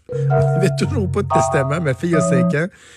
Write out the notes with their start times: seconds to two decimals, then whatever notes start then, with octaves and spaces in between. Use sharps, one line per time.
0.09 C#3 A#4 B4
0.30 A#4 E5 F#5 F6
0.85 F#2 C3
1.30 E5 F#5 G5 A#5 C#6 D#6
2.13 F3 D#4 C#5 E5 D#6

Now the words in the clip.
On n'avait toujours pas de testament. Ma fille a 5 ans.